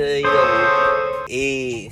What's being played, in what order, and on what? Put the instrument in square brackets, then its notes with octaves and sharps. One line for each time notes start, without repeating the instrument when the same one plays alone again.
[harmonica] A4 C#5 D#6 [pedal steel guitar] C5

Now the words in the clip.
de EW. Y